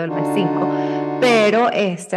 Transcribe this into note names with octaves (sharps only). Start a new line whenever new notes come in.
D3 D4 D#4 F4 F#4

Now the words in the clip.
del mes 5, pero este,